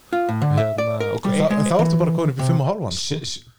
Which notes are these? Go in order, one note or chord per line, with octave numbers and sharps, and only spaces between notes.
F4
A2
D3
E5
D5
A#4
G3
G#3
E3
C3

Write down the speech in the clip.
Og hérna og, Þa, þá ertu bara komin upp í 5 og halvan s, s,